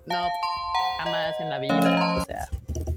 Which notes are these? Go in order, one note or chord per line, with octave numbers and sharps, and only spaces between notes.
F5 A5
A5 C6
F#5 A#5
D#5 F#5
F3 A3 C#4 C#5 F5
C5 D#5
A#5
A5 C6